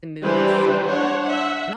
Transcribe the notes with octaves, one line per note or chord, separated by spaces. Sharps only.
E3 G3 D4 G4 B4 C5
D4 C5 C#5 F#5
E5 F#5